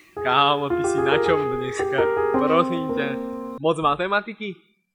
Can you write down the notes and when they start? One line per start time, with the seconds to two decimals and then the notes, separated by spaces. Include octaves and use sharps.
0.17 G#4
0.70 F4
0.84 G4
0.98 G#4
1.11 A#4
1.25 G#4
1.79 G4
1.98 A#4
2.17 G#4
2.34 C4
2.89 A#3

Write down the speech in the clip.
Kámo, ty si na čom dneska? Prosím ťa. Moc matematiky?